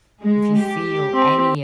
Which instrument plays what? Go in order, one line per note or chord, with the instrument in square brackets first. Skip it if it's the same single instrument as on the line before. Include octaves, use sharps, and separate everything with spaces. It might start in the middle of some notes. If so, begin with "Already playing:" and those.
[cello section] G#3
G4
[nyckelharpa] C4